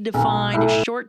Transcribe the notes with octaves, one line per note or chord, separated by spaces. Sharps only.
B1
A2